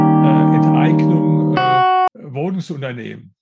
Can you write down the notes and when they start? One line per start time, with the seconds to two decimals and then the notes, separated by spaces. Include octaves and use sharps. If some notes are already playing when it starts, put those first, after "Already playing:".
Already playing: D#3 G3 A#3 C#4 G4
1.57 F#4